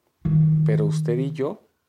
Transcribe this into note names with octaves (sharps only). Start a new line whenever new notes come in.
D#3 E3